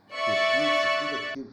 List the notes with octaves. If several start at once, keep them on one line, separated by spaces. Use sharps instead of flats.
D5 E5 C#6 E6 F#6 A6